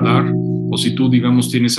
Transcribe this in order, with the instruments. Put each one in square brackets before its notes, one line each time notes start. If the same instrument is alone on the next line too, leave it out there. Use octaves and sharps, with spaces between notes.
[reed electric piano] B2 F3 D#4 F#4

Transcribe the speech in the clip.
dar o si tú, digamos, tienes